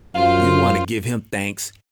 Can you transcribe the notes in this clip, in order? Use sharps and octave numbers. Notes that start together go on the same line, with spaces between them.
F#2 F4 C5 F5